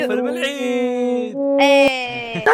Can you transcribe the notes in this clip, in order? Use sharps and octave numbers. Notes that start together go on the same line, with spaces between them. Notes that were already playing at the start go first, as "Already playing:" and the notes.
Already playing: B3
B3
C#4